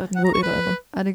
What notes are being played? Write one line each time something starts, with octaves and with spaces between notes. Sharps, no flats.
F#5
A#5
C#6
B4